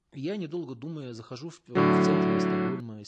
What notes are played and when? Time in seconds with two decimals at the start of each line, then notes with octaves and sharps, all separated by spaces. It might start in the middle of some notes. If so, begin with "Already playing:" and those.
1.75 A2 D3 F#3